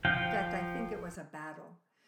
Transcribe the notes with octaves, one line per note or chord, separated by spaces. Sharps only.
F3 F5 G5